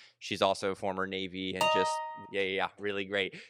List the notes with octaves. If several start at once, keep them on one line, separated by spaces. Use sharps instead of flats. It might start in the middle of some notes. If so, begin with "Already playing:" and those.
D#5 A#5